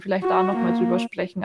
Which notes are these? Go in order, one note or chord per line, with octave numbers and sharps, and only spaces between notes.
F#4
A#3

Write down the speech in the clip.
vielleicht da nochmal drüber sprechen.